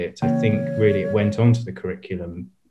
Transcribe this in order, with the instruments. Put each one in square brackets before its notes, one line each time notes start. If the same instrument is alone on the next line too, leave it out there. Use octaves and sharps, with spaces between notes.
[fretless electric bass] C#3 E3 [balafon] A#3 [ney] C#5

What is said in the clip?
it. I think really it went onto the curriculum